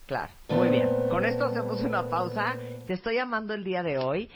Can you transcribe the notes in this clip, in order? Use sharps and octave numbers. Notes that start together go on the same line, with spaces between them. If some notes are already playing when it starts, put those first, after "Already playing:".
A#2 A3 B3 C4